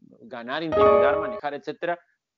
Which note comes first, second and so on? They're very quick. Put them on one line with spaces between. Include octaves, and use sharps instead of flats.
D#5 G#4 C#6 D5